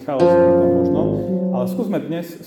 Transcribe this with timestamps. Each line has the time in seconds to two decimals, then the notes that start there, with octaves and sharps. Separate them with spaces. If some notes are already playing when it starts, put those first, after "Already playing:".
0.20 F#2 F3
0.93 G#1
1.29 F#3